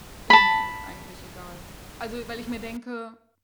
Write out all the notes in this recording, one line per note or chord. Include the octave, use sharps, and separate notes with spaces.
A5 B5